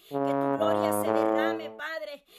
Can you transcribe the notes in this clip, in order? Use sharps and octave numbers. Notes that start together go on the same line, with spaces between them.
C#3
G#2
A2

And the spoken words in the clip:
Que tu gloria se derrame, Padre.